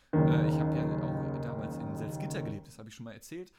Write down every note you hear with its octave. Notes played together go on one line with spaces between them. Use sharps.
F#1 D#2 D#3